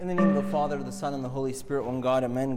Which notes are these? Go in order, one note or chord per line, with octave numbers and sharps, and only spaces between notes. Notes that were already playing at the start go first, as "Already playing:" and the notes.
G3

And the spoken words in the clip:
In the name of the Father, the Son, and the Holy Spirit, one God, amen.